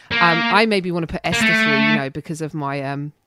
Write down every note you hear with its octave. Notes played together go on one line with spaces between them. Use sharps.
A#3
A#3
A3